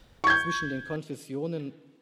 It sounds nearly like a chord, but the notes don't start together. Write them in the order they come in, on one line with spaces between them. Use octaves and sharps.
C#6 G#6 G6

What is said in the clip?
zwischen den Konfessionen.